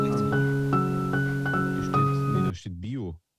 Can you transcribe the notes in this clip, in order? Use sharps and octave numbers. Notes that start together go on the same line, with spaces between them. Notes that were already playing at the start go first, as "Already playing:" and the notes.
Already playing: C#3 G#3 E6
C#3 F#6
F#3 E6
C#3 F#6
F#6
F#3 E6
C#3 D#6
F#3